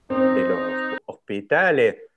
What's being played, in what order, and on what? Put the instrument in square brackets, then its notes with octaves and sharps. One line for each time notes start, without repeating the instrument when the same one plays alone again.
[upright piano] C4 [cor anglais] D#4